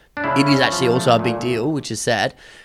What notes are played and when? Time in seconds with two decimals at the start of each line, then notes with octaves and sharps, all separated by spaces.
0.17 D4
0.24 C#3 E4
0.48 C#4
0.72 F3
0.96 A3
1.19 A#2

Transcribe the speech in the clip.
it is actually also a big deal, which is sad,